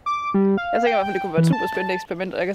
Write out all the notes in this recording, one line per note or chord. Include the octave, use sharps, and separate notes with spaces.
D6
G3
F5
G5
E3
A5